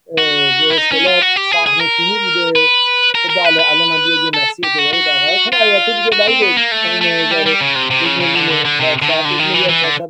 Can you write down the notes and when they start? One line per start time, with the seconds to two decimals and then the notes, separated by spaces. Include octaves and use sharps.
0.18 F#4
0.70 E4
0.77 D#4
0.92 C#4
1.06 F4
1.22 F#4
1.36 G4
1.52 G#4
1.66 G#4
1.81 A#4
2.56 B4
3.15 A#4
3.30 A#4
3.45 B4
3.59 B4
4.34 A4
4.63 G4
4.78 F#4
4.93 F#4
5.53 F4
6.12 F#4
6.27 C4
6.42 B3
6.56 A#3
6.72 A3
7.01 A3
7.31 G3
7.46 G3
7.61 C#3
7.75 C3
7.91 C3
8.05 C#3
8.20 C#3
8.35 D3
8.50 D3
8.65 D3
8.79 C3
9.02 D3
9.10 D#3
9.25 D3
9.39 D#3
9.54 E3
9.69 E3
9.84 D3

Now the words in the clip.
به اصطلاح شهرنشینی بوده خب بله الان هم بیاد یه نسی دوباره برقرار کنه. البته دیگه بعید عموم هزار یک میلیون و چهارصد یک میلیارد چهارصد